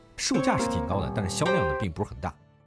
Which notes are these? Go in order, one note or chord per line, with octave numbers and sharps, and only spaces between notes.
C4 C#5
A#3
D#1
G4 C5 G5 A#5